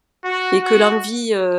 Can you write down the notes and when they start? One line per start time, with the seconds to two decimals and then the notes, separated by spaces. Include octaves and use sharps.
0.24 F#4
0.63 F#4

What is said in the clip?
et que l'envie